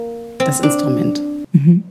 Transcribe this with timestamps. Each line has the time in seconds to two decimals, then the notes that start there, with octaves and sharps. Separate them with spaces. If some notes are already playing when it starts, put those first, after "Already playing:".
Already playing: A#3
0.40 C4
0.63 D4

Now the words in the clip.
das Instrument. Mhm.